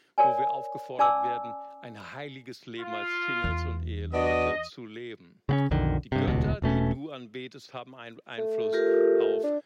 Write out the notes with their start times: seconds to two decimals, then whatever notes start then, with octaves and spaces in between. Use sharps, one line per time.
0.18 A#4 C#5 D5 G#5
0.99 C#4 D5 G#5 A5 D6 E6
2.80 F4
3.44 E2
4.13 B3 D4 F#4 D#5
5.49 C#3 B3 C#4
5.71 B1 F2 D3 D#3
6.12 G2 C3
6.27 D#1 C#2 B2
6.62 E1 B2 A3 C#4
8.39 A3
8.73 F4 G4 A#4
9.44 D4